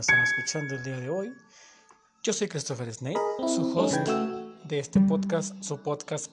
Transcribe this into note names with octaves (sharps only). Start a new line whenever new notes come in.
G#6 C#7
G#4 A#4 D#5 B5
C4 E4
G3 A3 C#4 D#4
C#3 E3 B4 G5 G#6
A3 F#4 E6
G3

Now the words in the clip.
están escuchando el día de hoy. Yo soy Christopher Snape, su host de este podcast, su podcast